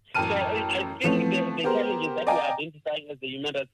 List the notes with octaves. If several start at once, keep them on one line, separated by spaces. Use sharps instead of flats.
A1 F#2 G5 A5 F6 D#7
E3 F3 A3 B3 C4
B3 G4 G#4 A#4 C5
D5 D#5 F5 G5 G#5 A#5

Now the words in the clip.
So I I think the, the challenges that we are identifying as the Human Rights